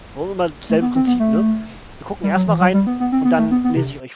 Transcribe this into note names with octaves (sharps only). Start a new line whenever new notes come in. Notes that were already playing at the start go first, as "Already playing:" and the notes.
A3
B3
C4
B3
A3
G3
F#3
E3
F#3
G3
B3
B3
C4
B3
A3
B3
B3
C3